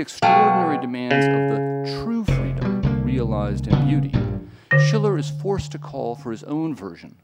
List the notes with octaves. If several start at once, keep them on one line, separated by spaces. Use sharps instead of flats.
B2 F#3 G#3 A4 F5 G5
C#3
F1 C3
B2 G3
C2 D3 A#3
D#1 C#3 B3
A#1 G2 A#2 G3
D3 A#6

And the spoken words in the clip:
extraordinary demands of the true freedom realized in beauty, Schiller is forced to call for his own version